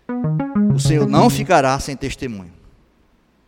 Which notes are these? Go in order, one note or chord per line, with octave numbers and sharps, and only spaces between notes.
B3
D#3
C#4
G#3
C#3
C#3
G#3
C#3